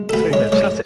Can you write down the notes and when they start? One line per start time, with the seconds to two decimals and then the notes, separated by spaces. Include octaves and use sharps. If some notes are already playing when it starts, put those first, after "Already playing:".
Already playing: G#3
0.09 A4
0.13 D2 B4
0.33 G#3 C#5
0.52 G#3 C#5